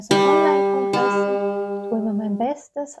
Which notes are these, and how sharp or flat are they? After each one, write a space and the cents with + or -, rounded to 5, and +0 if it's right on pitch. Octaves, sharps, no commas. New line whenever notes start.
G3 +15
G3 +45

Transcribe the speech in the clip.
so Online-Kongressen, ich tue immer mein Bestes,